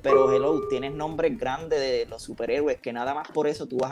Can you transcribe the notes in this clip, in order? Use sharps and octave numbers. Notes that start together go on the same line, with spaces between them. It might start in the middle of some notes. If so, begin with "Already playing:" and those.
G4 G#4